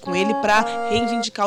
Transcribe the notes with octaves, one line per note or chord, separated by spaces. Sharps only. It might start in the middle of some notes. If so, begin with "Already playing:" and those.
C#4
A#3 F5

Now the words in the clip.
com ele para reivindicar